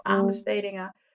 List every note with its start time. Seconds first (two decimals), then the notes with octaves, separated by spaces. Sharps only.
0.08 G3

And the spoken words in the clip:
aanbestedingen